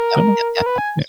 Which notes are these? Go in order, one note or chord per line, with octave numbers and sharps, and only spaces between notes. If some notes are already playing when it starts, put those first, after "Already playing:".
Already playing: A#4
A#4
B4
G#5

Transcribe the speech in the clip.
Ja, ja, ja, ja.